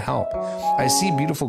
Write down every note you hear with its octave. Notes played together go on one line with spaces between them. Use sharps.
E5
F#3
G#5
C#3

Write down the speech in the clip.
help. I see beautiful